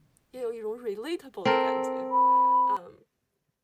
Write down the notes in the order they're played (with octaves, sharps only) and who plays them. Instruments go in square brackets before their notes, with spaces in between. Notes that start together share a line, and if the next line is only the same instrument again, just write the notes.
[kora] C4 A4 A#4
[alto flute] B5